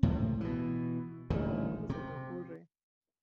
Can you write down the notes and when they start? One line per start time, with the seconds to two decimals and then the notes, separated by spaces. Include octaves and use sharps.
0.03 C#2 A2 C3
0.41 B2 E3
1.30 D#1 A1 D3 D#3
1.90 C3